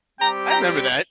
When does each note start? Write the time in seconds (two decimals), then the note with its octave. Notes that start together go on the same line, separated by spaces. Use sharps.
0.20 G3 C4 G4 G5 A#5
0.49 G5 A#5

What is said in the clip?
I remember that.